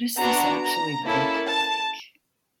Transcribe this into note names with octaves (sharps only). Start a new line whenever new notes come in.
B3 D4 F#4 A#5
A#5
A#3 C#4 E4 A4 A5
A5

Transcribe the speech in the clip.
does this actually look like?